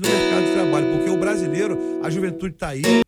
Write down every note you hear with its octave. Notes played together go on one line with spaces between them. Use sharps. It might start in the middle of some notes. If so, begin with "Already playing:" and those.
F#3 B3 E4
F#3 A#3 E4